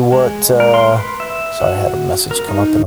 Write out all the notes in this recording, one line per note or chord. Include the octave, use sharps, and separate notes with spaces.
G#3
A#4
C6
B4
E5
F#4
A#4
D#4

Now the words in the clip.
what. Uh, sorry, I had a message come up and I